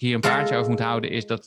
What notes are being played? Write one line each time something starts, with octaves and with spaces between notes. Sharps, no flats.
G#3 F4 A4 F5 A5 A#5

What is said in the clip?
hier een praatje over moet houden, is dat